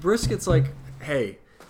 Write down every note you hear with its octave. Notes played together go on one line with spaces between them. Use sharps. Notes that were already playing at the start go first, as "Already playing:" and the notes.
B2
C3